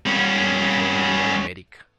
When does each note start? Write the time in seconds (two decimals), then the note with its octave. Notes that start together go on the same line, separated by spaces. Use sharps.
0.06 G3 C#4